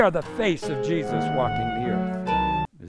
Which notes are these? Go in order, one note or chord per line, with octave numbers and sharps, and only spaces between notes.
F2 D#3
C3 G#3 G#4
D#3 E3 A#3 F#5
A1 A3
F#3 A3
C2 D#3 F#3 A#4 B4 A5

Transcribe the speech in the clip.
are the face of Jesus walking the earth. Does